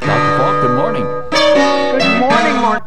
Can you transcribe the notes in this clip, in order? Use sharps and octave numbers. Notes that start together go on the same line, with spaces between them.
B2 D3
D#4 C#5 D5
B3 C#4 F#4
F2 E5
G#3 A#3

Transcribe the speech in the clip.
Dr. Falk, good morning. Good morning, Mark.